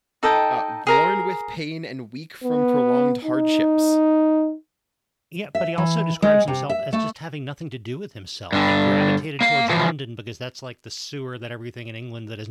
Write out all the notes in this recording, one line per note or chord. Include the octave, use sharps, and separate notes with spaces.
D#4 A4 D#5 G5
G#4 A#4 A#5
B3
D#4
E5
E3
G#3
C3
E5
A3
G2 D3
A#3 F5
E3 F3